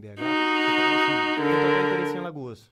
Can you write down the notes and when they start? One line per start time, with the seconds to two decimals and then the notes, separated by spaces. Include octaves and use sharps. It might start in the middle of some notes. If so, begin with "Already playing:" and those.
0.21 D#4 F#4
1.40 D3 A#4